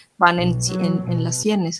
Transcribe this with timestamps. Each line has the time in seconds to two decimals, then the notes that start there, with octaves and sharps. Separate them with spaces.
0.34 B1
0.69 F#3
1.00 B2